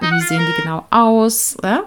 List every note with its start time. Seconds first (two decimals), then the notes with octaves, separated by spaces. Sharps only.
0.02 D#4
0.11 F#5
0.20 F4
0.29 F5
0.38 A#4